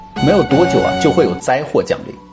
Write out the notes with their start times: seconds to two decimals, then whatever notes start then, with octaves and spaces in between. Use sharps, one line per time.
0.16 C#2 G#3 F#5
0.51 F1 A#1 F#2 C#4 F#5
0.92 F#2